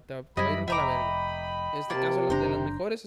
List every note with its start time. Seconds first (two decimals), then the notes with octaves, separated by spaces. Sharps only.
0.37 F#2 G3 E4 D#5 B5
0.68 F1 D#5 E5 G5 A#5 B5 D6
1.90 C3 A#3 A5
2.30 F#1 C4 D4 C5 A#5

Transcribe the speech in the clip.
te, va- te va a ir de la verga. En este caso, las de las mejores